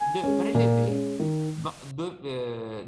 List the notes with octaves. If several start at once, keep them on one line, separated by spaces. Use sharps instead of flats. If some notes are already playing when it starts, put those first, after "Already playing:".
Already playing: G#5
G#3 C#4
A#2
G#3 C#4
D#3